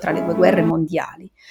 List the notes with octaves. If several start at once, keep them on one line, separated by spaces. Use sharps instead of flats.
G#3 C#4 E4
A2 A3
G#3 C#4 E4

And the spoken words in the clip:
tra le due guerre mondiali,